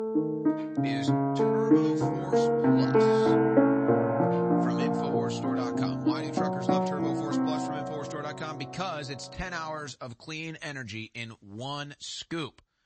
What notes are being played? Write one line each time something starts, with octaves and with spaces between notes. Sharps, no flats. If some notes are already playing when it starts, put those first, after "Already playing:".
Already playing: A3
D#3
D#4
C#3
C#3
A3
D#3
C#2
A#3
C3
A3
C2
C#4
A#2
F3
A#1
A#3
A#2
C4
C3
D#4
F#3
F#3
C2
C4